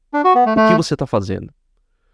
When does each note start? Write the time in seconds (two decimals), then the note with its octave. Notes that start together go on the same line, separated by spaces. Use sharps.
0.14 D4
0.24 F#4
0.35 B3
0.46 A3
0.56 A3